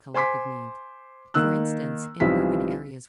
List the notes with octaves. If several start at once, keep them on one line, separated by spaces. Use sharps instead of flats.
C5 G#5 C6 D6 B6
D#3 A#3 E6 F#6
B1 E3 F3 G3 C4 B6